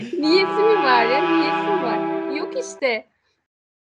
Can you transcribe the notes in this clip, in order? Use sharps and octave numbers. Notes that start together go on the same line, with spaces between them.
E3 G3 E4 G#5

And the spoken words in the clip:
niyesi mi var ya? Niyesi mi var? Yok işte.